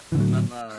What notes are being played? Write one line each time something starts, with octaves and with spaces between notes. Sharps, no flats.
A2 D3 E3 F#3